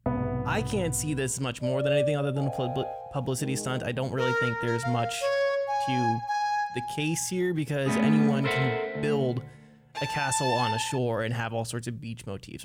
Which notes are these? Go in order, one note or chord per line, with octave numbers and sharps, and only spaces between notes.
B1 G#2 C3 B3
D5
A#4 C5 D#5 F5 G5 G#5
D#3 G#3
A#4
A#4
F5
C#5
G#5
G#5
G3 A3 B3 C#4 G#4
A4 A#4 C5 C#5 E5 F#5
D2
A5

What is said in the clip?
I can't see this much more than anything other than a publicity stunt. I don't really think there's much to the case here because anyone can build a castle on a shore and have all sorts of beach motifs.